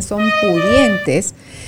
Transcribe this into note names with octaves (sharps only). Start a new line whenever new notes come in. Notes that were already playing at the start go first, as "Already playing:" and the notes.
D#5
D5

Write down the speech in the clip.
son pudientes,